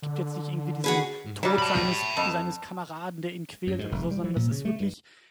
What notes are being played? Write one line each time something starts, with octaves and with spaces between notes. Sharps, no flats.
D3
F#4 G#4 B4
F#3 G3
A5 B5
F2
F#2
G#2
F1
G3
F3
A#2
C#3
A3
G2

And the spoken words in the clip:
gibt jetzt nicht irgendwie diesen mhm. Tod seines, seines Kameraden, der ihn quält oder so, sondern das ist wirklich,